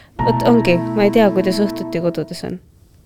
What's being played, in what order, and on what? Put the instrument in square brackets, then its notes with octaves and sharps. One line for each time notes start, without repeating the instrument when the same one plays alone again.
[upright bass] B2 [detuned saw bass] A3 [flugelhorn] E4 [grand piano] A5 A#5